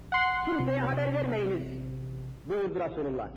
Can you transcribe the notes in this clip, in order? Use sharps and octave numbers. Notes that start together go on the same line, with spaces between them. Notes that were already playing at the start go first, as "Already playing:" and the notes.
F#5 C6
C3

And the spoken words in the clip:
kimseye haber vermeyiniz buyurdu Resulullah.